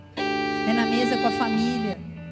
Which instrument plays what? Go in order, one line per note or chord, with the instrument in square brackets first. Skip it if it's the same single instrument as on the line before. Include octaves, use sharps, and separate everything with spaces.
[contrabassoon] D2 [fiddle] G4